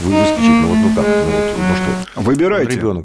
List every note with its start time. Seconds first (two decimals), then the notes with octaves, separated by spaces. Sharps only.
0.10 D#4
0.40 A#3
0.70 A3
0.99 G#3
1.29 G#3
1.58 F#3